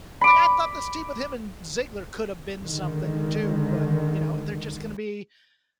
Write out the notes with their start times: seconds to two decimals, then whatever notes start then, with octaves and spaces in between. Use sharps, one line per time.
0.21 B5 D6
2.64 D3 D#3 G#3